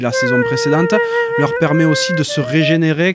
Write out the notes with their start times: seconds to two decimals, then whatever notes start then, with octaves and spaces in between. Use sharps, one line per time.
0.11 C5
0.27 B4
0.42 A#4
1.57 B4
1.66 C5
2.28 D5
2.44 D#5
2.59 D#5